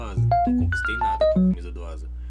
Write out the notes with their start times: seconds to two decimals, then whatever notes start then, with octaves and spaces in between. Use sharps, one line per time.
0.17 A#2
0.32 F5
0.47 B3
0.60 F2
0.72 F#6
0.85 F6
1.01 A5
1.21 D#5
1.36 F#3